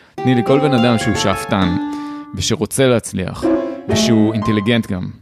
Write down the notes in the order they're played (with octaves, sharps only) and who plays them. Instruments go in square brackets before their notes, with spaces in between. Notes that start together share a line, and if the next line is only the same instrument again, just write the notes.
[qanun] G4
C4
F5
C#5
A4
G#5
D4
[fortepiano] C4 C#4 E4 F4 C#5
F#3 A3 G#4 D#5 E5
C6